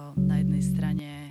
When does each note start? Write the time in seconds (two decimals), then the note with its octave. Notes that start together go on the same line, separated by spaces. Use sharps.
0.17 C#2 C#3 F#3